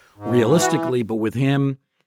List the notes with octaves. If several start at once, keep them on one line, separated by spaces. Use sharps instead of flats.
G#2
E3
F#4